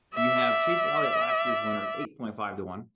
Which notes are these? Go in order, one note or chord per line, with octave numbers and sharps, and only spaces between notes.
D5 E5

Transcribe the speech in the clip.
You have Chase Elliott, last year's winner, at 8.5 to 1.